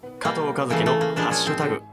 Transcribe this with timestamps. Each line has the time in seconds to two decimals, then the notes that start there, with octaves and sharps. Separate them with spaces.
0.25 B2 G3 A#3
0.70 C#3 E3 A3 A#3
0.86 A3
1.01 A#3
1.16 A#2 F3 G#3 D4
1.31 C#4
1.47 C4
1.62 D3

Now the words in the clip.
加藤和樹のハッシュタグ。